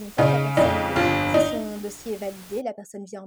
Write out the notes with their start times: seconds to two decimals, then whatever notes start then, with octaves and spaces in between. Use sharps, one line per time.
0.18 C#3 D#4
0.57 F2 D#4
0.96 G1 F4
1.34 D#4